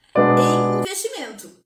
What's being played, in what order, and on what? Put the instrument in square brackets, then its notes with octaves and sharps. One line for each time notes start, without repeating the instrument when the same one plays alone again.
[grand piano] B2 G#3 B3 D4 D5